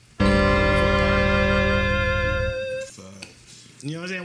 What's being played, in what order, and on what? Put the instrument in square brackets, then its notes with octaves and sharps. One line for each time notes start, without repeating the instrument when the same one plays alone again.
[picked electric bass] D1 G1 G2 [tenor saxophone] G3 [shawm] F4 [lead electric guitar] C5